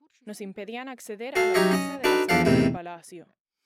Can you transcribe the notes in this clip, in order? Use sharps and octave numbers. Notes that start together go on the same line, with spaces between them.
F#4 A4 F5
F#3 D#4 G4 C#5 D#5 E5
C#4 D#5 D#6
D4 D#4 F#4 A4 B4
E2 F3 D4 A4 F5 F#5
E2 A2 C3 D#3